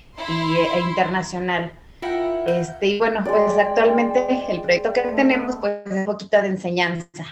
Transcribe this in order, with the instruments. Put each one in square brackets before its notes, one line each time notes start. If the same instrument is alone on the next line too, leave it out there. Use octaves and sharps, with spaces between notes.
[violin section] E4 C6
[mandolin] E4 A#4 F#5 [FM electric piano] F4 G5
[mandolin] G6
[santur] G#3 D5 [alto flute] G5
[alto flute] G5
A3